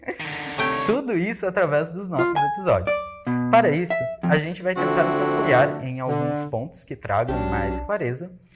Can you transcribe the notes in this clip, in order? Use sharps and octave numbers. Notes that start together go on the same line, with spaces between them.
D3 D#3
C3 A3 C#5 G5
F4
G#5
D5
B2
E5
F2
D3 F3 A3 C4 E4 F#4
D3
B1 F#3 C#4 D4 G4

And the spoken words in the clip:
Tudo isso através dos nossos episódios. Para isso, a gente vai tentar se apoiar em alguns pontos que tragam mais clareza